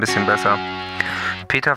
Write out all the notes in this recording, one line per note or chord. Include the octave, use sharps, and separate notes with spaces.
F#2 C#4 F#4